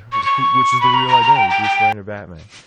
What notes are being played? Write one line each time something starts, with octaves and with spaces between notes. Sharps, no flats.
C#6
C#6
B5
A#5
A#5
A#5
G5
G5
G5